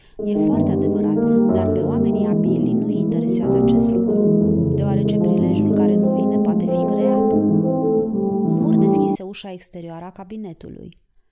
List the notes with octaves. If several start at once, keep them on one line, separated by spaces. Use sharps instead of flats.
G#3
D#3
G1
G2
G#3
D#3
A#3
G3
F#2
D3
A#3
G3
G#3
E3
B1
A2
G#3
E3
A#3
F#3
C2
A#2
A#3
F#3
G#3
E3
F2
C#3
G#3
E3
G#3
F3
G#1
G#2
G#3
F3
C4
G#3
A2
F3
C4
G#3
C4
A3
G#2
E3
C4
A3
A2
G3
A2
E3
A2
G3
D4